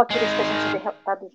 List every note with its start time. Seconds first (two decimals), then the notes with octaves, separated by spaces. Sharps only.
0.11 D#3 G#3